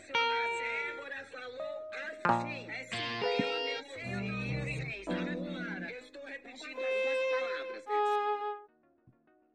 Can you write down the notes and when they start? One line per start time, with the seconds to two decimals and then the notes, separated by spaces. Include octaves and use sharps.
0.15 A#4
1.60 D#5
2.25 A#2 F3
2.93 A#3 F4
3.22 G#4 A#4 B4 F5
4.01 B2 G3
4.46 C2 C3 D#3
5.07 F3 F#3 B3 D4 E4
6.77 C5
7.89 G#4